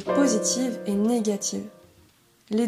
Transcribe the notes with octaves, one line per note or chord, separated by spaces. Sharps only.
F#3 D#4 F4 B4 C5 D5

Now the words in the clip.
positive et négative. Les